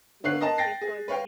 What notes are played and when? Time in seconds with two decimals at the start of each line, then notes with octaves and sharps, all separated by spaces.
0.24 D3 B3 C#5 F5 F#6 C7
0.41 A#4 D#5 A5
0.58 G5 A6 A#6 C7
0.81 G#4
1.08 B4 C#5 F5 G5